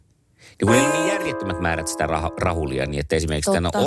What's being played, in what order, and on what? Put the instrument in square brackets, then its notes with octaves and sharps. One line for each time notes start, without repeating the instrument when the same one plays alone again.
[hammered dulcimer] E4 G#4 C5 D5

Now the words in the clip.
Ja kun niin. on niin Niin. järjettömät määrät sitä rah- rahulia, niin että esimerkiksi, että no, Totta.